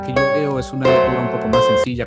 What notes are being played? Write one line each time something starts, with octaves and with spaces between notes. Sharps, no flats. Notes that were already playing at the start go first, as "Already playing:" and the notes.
Already playing: A#2 G3
C#5
A#2 F#3 A3 C5
C5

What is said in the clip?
que yo leo es una lectura un poco más sencilla,